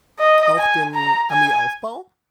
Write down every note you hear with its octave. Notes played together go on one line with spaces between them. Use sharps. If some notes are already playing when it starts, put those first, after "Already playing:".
D#5
G#5
A#5
G#5